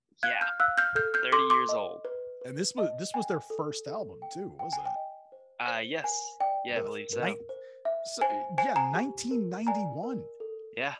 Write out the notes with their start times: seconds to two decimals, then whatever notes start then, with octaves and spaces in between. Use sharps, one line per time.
0.23 F5 F#6 G#6
0.41 F6 G6
0.60 F5 E6 F#6
0.78 F6 G6
0.95 A4 F6 G6
1.14 F6 G6
1.32 A4 C6 D6
1.50 C6 D6
1.69 D#5
2.05 B4
2.42 B4
2.78 D#5
3.14 G5 G#5
3.50 A4
3.87 A4
4.22 G5
4.59 F#5 G5
4.73 G#5
4.86 G5
4.96 D#5
5.32 C5
5.68 C5
6.04 A#4 G#5
6.40 D5 G5
6.76 A#4
7.13 A#4
7.49 C5
7.85 E5
8.21 C5 G#5
8.58 C5 G#5
8.76 G#5 A#5
8.95 G4
9.31 A#4
9.67 D5 G#5 A#5
10.03 A#4
10.40 A4